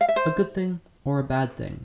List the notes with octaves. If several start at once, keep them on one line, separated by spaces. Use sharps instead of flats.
F5
E5
C5